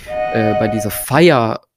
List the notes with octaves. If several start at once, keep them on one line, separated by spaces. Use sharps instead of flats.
D#5 F#5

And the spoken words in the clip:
äh, bei dieser Feier